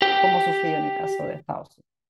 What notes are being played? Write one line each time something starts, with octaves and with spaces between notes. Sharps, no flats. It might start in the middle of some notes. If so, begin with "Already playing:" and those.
G4 G5